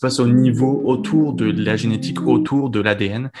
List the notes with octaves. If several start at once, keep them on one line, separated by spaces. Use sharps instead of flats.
C#4
G#3
D#3
G#4
C#4
G#3
C4
F3
C#3
C#3
C4
F3
D#4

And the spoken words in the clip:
passe au niveau autour de la génétique, autour de l'ADN.